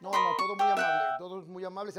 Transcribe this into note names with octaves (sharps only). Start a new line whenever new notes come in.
A#4 D#5 B5 C6
C#6
G4 E5
E5 F#5 G5